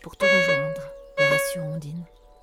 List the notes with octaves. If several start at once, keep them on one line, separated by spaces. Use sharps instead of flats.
C#5
C#5